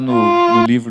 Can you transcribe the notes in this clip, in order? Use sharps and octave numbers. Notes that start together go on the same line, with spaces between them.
F4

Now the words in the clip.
no, no livro